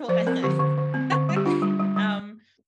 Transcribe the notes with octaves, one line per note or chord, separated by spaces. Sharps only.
F3 C5
C4 A#4
D3 G4
D3
D3
C4
D3
G3
G4
D4 F4
G3
G3
G3